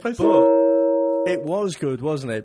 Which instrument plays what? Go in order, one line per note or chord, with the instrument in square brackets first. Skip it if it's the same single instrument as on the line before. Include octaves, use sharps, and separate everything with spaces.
[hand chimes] E4 A#4 C#5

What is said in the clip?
But it was good, wasn't it?